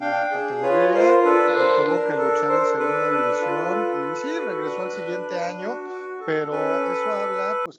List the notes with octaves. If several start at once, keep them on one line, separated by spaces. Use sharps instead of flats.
D4 F5 G5
G#4
F4 B4 C#5
F4 A#4 C5
D4 A4 B4
D4 A#4 C5
D4 A#4
A4 A#4
D4 A#4 C5
D4 A4 B4
D4
F4
A4
A4
F#4
D4
D4
D4
F#4
F#4
A4
C#4 A4 B4